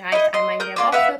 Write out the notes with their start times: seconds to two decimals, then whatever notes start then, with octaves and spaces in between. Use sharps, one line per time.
0.12 D#4 E4 D#5
0.34 D#5 C6
0.60 A#4 D#6 G6
0.76 A#3 F4 D5
0.92 B3 B4 E5 F5